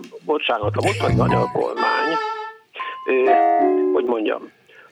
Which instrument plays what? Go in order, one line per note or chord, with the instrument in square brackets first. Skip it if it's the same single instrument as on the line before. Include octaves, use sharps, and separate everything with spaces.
[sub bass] G#2
[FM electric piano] D4 F4 C#6
B1
[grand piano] F#5 B5
[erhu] A4
[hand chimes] C6
E4 G#4 D#5 F5 F#5
D4 F#4